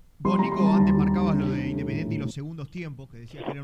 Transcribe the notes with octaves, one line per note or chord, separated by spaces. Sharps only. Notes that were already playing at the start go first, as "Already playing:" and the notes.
G3 C6
G3 A#5
C6
G3
A5
D#2 A#5
D#2
D#2
D4
D4
A3
A2
A2